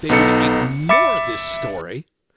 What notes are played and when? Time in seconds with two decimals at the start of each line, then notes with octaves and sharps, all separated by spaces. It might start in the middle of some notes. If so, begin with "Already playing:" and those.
0.09 B1 B3 D#4 A4 C#7
0.89 E5 B5 D6 A6 C#7